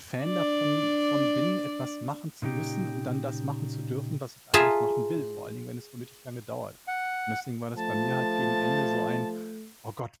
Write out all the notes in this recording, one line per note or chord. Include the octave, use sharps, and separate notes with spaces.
D4 D5
A#2 C#3 D#4 G4
F4 G#4 E5 A5 A#5
F#5
F3 A3 A5